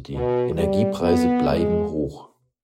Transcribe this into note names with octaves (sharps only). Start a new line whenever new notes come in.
B2
G3
B3
G#3